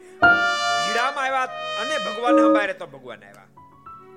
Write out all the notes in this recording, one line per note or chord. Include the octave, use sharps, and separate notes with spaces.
D5 F5 F6
D#5
D#4 C#5 D#6